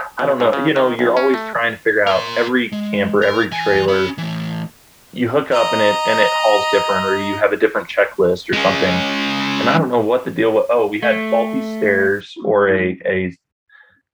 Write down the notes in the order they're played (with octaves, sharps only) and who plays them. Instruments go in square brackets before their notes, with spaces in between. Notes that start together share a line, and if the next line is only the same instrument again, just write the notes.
[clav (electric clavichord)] B2
G#2
C#3
D#3
B1
C#4
A3
[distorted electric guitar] A#4 C6
G#3
A#4
E3 G#5
C#4 B5
E3 A3
[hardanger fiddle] D#5 A#5
[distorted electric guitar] G#3 C#4
[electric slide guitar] A3